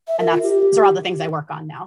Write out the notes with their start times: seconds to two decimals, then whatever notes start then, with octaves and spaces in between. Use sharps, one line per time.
0.08 E5
0.19 A#4
0.31 F4
0.43 G4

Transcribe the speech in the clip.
and that's those are all the things I work on now.